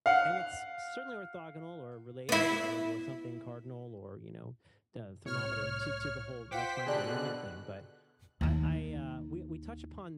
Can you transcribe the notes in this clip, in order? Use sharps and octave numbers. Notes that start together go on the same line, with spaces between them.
F5 F#5
B3 E4
C2 A2 C#5 F6
F4 C5 F#5 G5 D6 B6
B2 D3 D4 G4 G#4 F#6
D#2 D#4